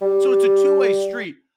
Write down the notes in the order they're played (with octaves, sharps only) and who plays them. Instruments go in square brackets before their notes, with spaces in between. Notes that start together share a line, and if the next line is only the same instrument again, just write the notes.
[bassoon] G3